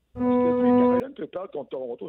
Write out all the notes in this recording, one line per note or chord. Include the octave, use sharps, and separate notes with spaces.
B3
B3